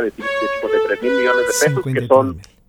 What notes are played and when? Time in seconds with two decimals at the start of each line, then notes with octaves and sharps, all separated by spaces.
0.23 C#5
0.66 A4
1.04 B4